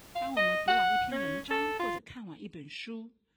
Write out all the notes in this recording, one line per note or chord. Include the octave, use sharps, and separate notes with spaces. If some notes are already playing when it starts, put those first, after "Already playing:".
F5
D#5
F#5
C#4
A4
F4